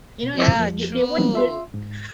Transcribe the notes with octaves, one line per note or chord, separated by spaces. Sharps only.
B2
F3 C4 E4 C5 D6 E6
F2 F3
E3 F#3 G3 A#3 C4 D4
F4 E5 C6
G#2